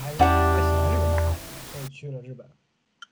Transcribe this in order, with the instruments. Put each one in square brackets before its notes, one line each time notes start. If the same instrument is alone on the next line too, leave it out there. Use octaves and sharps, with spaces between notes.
[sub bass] E2 [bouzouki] G3 D4 [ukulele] C#4 E4 F#5